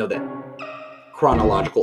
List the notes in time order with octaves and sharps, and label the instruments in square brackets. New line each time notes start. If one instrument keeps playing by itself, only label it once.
[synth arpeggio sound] C3 C#4
D#5 D6 D#7
[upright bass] D#2 [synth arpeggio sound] E4 D#5